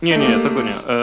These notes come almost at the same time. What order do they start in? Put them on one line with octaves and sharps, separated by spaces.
D#4 A3 G4 A#3